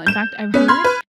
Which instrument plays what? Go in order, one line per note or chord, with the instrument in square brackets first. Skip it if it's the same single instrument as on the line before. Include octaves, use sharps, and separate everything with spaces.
[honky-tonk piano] G6 E7
B3 C#4
B5 C6 F6 G#6
B4